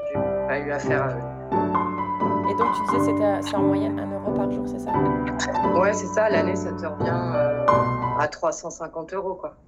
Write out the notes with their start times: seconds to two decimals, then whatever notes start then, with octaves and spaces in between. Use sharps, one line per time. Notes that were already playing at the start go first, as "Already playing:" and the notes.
Already playing: D5
0.15 C2 C3 G3
0.84 C2 C3 G3
1.52 G2 F#3 A3 A5
1.75 C6
1.98 B5
2.20 G2 F#3 A3 B5
2.44 B5
2.61 C6
2.65 B5
2.88 G2 D3 G3 C6
3.57 G2 D3 G3
4.26 D2 C3 G3 B3
4.88 A5
4.94 D2 C3 G3 B3 B5
5.54 A5
5.63 G2 F#3 A3 B5
6.31 G2 F#3 A3
7.00 C2 B2 A3
7.34 D5
7.68 C2 B2 A3 C6
8.02 B5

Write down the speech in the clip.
J'ai pas eu affaire à eux. Et donc, tu disais c'est en moyenne 1 euro par jour, c'est ça? Ouais, c'est ça. L'année, ça te revient euh, à 350 euros, quoi.